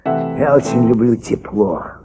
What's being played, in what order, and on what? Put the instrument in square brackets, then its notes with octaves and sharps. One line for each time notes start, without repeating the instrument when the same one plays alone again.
[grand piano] C3 E3 A3 C4 E5 F#5
C3 E3 A3 C4